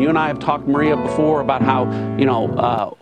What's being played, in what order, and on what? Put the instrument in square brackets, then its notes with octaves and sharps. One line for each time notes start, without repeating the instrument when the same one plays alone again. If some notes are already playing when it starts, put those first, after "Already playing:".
Already playing: [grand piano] C#2 B2 A3 C#4 C#6
D6
E2 B2 A3 C#6
A5
B4
C#5
A2 G3 C#4
F#2 C#3 E3 G3 B3